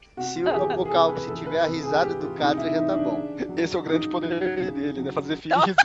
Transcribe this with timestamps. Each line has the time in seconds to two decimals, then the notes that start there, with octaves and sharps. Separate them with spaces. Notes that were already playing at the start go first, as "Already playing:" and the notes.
0.17 C3 F#4
0.36 F4
0.49 G#4
0.54 E3 G4
0.85 G#4
0.90 C3 A4
1.09 B4
1.28 E3 A4
1.46 B4
1.64 C3 A4
1.83 G#4
2.01 E3 G4
2.20 F4
2.38 C3 D#4
2.57 E4
2.75 E3 D#4
2.94 D4
3.13 C#3
3.49 F#3
3.86 C#3 D#4
4.23 F#3
4.60 C#3
4.97 F#3